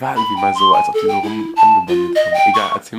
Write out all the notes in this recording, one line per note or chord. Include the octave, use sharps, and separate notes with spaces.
B5
G5
C6
G#5
A4
G5
E4
A5
F4
D#5
G5
C#6